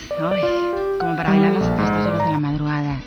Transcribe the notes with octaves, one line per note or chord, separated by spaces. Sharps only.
D5
D5
F4
G4
F#5
G3
A4
A#1
G#2
D5
A#5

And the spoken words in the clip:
ay, como para bailarlas a estas horas de la madrugada.